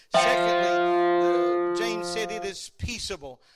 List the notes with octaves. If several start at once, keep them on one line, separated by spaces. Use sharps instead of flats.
F3 E5 G5 C#7